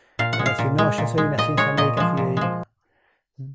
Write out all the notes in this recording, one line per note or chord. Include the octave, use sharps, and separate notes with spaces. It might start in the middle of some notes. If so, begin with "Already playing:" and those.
A#2 F5
F#5
G#3
F5
A#2
G#3
A#2
G#3
A#2 D#5
G#3 C#5
A#2 D#5
F3 G#3
A#2
F3 G#3